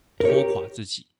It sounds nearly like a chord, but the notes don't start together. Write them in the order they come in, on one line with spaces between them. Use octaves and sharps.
A#4 C#5 G4